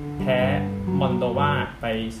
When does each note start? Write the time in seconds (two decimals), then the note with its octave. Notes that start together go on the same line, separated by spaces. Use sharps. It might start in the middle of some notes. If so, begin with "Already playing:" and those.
Already playing: D3
0.19 G3
0.40 G2
0.87 F#3
1.34 G2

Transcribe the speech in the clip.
แพ้มอลโดวาไป